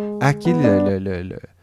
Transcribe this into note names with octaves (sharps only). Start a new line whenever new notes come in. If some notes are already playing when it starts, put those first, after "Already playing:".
Already playing: G#3
B3
D4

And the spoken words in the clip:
hacker le, le- le- le-